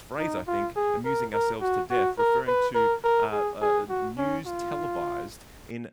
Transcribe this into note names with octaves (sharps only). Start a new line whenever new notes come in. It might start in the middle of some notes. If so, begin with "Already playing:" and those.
D#4
F4
G#4
A#4
A#4
F#4
F#4
A#4
B4
A#4
A#4
G#4
G#4
F#4
C#4
F4